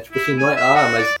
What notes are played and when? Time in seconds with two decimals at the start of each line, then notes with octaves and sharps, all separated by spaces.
0.13 E4
0.39 G#5
0.56 E5
0.75 F#4
0.98 D5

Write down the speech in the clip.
Tipo assim, não é. Ah, mas.